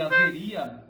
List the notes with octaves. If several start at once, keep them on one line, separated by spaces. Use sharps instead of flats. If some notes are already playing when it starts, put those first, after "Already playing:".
C5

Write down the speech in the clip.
haveria